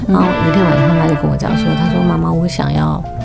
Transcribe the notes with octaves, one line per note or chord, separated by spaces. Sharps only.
D4 E4
A3 G5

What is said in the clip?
然后有一天晚上，他就跟我讲说：“他说妈妈，我想要